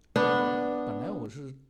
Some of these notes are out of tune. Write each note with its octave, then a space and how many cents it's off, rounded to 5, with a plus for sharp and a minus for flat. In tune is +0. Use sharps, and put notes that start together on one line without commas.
B3 +0 D4 +0